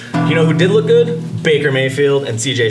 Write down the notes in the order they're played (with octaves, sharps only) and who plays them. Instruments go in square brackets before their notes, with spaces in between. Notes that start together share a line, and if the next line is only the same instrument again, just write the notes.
[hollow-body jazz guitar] B2 E3 D4 F5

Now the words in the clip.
You know who did look good? Baker Mayfield and C.J.